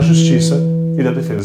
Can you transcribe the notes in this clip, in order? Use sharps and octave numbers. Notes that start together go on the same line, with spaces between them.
E3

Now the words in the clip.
justiça e da defesa